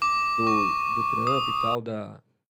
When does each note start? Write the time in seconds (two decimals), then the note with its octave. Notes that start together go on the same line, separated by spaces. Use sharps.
0.02 D6
0.47 C#6
1.27 D#6